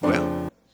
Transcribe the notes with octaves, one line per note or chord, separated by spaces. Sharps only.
F2 C#3 F3 A3 C4 D4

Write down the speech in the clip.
Well,